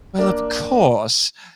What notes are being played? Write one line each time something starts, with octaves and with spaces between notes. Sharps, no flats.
A#3 D4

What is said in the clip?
Well, of course.